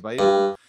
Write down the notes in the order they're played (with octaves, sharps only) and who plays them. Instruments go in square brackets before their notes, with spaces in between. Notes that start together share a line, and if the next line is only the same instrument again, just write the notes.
[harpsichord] G2